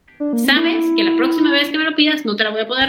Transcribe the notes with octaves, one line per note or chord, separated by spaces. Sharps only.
D4
A#3
C4
E4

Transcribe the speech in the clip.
Sabes que la próxima vez que me lo pidas no te la voy a poder